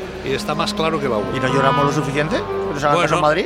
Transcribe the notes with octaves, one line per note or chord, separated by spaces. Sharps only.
G#3
A3 C4
D#3 B3
G2
G4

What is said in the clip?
Y está más claro que agua. ¿Y no lloramos lo suficiente? ¿Que nos hagan caso en Madrid?